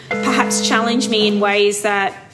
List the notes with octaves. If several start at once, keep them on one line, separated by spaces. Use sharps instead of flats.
G#3 A4 B4 F5